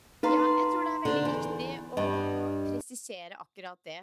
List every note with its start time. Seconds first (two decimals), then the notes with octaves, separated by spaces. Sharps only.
0.23 D#4 B4 F5 A#5 C6
1.05 D3 C5
1.25 E2
1.97 G2 D#5